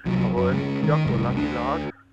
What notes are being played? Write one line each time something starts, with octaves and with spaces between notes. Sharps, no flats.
C2 F3 F#3
F#2
C#3 G#3
D#3
G1 C2 A2
D2 D4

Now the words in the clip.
ahol gyakorlatilag